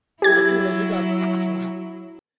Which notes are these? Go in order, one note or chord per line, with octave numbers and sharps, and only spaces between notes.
F#3 E4 G4 G#6